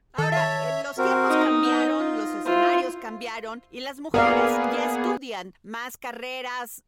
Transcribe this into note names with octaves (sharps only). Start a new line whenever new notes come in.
D#3 A4 A5
C#5 E5
C4 F#4 A#4
D#4 D#5
B3 G6
F4
E4 F4 C5
A#3 B3 G#4 A#4 D5 F5